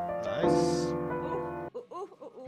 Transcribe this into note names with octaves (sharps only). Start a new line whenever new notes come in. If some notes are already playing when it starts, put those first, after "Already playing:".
Already playing: F2 F5
D5
D5
E2 D3 F3 B3 F4
B4
B4